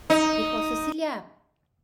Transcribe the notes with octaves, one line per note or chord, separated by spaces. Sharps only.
D#4